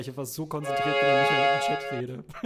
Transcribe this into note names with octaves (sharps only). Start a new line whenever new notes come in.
G#4 C#5 F5